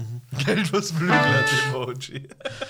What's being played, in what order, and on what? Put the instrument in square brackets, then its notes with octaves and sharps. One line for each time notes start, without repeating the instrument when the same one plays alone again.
[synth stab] A3 B3 D4 [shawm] A4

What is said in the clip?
Geld, was Flügel hat, Emoji.